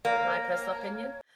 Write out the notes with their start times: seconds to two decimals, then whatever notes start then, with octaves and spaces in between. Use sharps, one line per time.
0.05 A#3 D5
0.14 C#5
0.23 C5
0.34 C#5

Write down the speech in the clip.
My personal opinion.